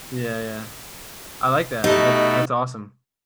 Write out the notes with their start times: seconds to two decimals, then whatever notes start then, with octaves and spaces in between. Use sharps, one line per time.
1.84 B2 A3 D#4 G4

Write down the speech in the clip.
yeah, yeah. I like that. That's that's awesome.